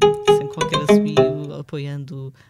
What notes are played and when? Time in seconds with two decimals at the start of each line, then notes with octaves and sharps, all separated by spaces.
0.02 G#4
0.28 G#4
0.61 B4
0.74 C5
0.89 G#3
1.17 C3